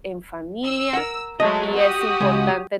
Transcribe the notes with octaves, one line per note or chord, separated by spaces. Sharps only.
E6
A#4 F#5
F#3 G#3 A3 D#5
F#4 G4 D#6
C#2 G#3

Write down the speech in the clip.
en familia y es importante